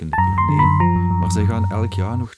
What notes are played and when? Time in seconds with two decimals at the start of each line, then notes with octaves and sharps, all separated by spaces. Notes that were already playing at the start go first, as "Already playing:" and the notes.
0.13 A5
0.18 F#2 A#5
0.33 F#2 C6
0.49 D3
0.59 F#2 B5
0.80 F3 A#5
0.96 F#2
1.11 F#2
1.26 F#2
1.41 G2